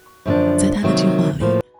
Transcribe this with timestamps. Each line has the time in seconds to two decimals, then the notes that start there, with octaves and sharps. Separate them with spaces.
0.25 F#2 D3 F3 A#3 D4
0.82 C3 D#3 F#3 A#3
1.40 A2 F3 A#3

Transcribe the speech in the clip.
在他的计划里，